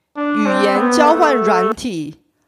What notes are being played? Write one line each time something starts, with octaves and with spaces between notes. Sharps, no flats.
D4
C4
B3
A3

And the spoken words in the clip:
语言交换软体、